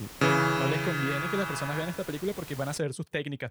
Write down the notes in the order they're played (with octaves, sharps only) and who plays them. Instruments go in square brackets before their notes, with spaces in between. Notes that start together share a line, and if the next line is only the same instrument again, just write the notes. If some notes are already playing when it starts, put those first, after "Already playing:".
[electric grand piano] C#3 E3